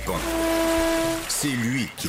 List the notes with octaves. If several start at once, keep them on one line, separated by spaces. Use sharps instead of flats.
E4